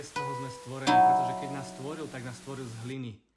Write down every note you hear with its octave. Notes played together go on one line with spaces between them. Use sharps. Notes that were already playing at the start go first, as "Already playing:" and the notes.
B4
F#3 D#4 E4